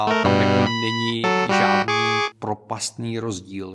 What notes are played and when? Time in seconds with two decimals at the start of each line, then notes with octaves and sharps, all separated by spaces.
0.07 A3 A#4
0.24 G2 B2 G3
0.66 B5
1.23 F#3 A4
1.49 G3 F#4 G4
1.88 G#4 C#6 D6